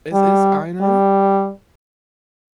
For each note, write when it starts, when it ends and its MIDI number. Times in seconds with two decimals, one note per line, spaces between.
0.13 0.57 55
0.81 1.50 55